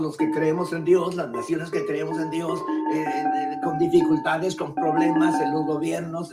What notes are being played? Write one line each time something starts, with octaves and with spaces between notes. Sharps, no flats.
D#4
F#4
F#4
F#4
G#4
D#4
F#4
F#4
D#4
D#4
C#4
C#4
C#4
D#4
C#4
D#4
D#4
C#4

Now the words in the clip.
los que creemos en Dios, las naciones que creemos en Dios, eh, eh, con dificultades, con problemas en los gobiernos,